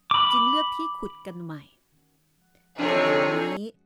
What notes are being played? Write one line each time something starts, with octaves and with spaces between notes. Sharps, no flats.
B5 D6
F2 C3 C4 D4 D#4 G#4 A4 C#5